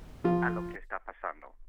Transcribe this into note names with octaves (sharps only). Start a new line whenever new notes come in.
F3 F4